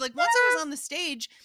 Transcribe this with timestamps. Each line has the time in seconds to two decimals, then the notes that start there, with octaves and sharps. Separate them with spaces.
0.19 F5
0.27 A#5
0.35 B4